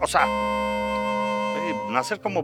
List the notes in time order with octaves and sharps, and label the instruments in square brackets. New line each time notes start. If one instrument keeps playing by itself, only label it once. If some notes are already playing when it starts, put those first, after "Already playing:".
[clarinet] G#3 [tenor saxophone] C5 [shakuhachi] A#5